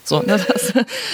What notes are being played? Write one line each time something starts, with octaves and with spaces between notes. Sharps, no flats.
B4
C#5
B4